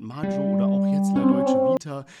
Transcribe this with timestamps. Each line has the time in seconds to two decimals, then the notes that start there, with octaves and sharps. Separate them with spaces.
0.23 G3
1.16 C#4
1.23 C4
1.31 C#4
1.46 C4